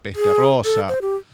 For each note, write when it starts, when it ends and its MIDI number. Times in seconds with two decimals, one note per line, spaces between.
0.15 0.47 68
0.65 0.80 69
0.88 0.99 72
1.02 1.16 67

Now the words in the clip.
peste rosa.